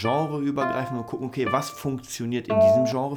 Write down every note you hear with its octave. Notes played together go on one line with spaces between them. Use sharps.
D5
F4
D5
A3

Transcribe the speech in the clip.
Genreübergreifend und gucken, okay, was funktioniert in diesem Genre?